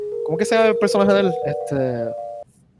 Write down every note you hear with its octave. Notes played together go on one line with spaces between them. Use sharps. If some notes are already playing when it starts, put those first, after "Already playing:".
Already playing: G#4
A#4
A#4
A#4
A#4
B4
B4
F#5
D5
F5
F5
D5
F5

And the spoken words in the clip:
¿cómo que se llama el personaje de él? Este,